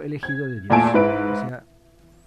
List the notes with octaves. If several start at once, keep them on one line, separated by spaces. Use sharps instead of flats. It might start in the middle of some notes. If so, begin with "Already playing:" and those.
G#6
E2 A#2 A3 G#5 A5 D7
G#2 E4 B4 D7